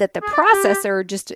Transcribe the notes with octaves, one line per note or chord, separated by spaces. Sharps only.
G#4
D5
A5
G4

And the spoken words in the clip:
that the processor just